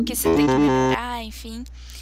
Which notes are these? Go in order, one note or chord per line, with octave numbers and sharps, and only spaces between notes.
E2
D3
C3
D3
C3